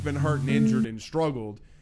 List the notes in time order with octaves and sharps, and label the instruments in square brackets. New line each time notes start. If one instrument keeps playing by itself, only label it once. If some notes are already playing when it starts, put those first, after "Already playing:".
Already playing: [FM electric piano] F#2
C#3
A3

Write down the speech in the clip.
been hurt and injured and struggled.